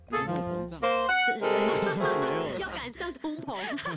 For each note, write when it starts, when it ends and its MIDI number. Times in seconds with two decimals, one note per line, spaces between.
0.13 0.22 58
0.13 0.22 68
0.13 0.22 69
0.28 0.66 53
0.83 1.07 58
0.83 1.07 72
1.09 1.30 78
1.42 1.93 48
1.42 1.93 56
1.42 1.93 69
1.42 1.93 70
2.00 2.45 57
2.00 2.45 60
2.00 2.45 66
2.00 2.45 68
2.00 2.45 70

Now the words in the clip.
通货膨胀对，哎，没有 要赶上通膨。